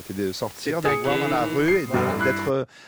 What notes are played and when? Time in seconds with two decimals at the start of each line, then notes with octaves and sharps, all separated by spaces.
0.85 G#4 G#5 D#6 C#7
1.05 E3
1.68 C7
1.94 F1 G2
2.19 E4 F#6 C7